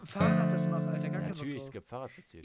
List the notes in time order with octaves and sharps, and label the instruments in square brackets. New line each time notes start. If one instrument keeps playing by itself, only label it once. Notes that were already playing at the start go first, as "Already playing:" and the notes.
[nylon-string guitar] D3 F3 A3 A4 D#5